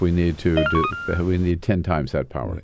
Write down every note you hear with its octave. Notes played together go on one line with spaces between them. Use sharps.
D#5
F6
C#6
D#6
F6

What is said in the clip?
We need to do. We need ten times that power.